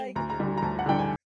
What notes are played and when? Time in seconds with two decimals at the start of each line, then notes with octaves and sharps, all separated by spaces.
0.16 D2 A#5
0.30 A#5
0.39 D3 G3
0.57 A#5
0.62 D2 A5
0.79 F#5
0.86 D3 G3 G5
0.99 G#5